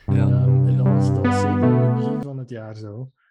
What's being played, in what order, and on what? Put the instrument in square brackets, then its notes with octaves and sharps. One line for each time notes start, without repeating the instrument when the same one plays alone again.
[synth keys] G2 [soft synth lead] C3
[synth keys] G2
G2
B3
[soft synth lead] B2 [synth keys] A3